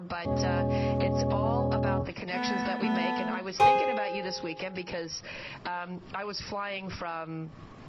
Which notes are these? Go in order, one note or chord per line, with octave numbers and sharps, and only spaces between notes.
E2 B2 G#3 C#4
A3 B3
A3 B3
G#4 C5